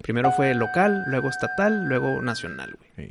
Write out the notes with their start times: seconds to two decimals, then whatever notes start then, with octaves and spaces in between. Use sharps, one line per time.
0.24 G#4 F#5
0.41 G6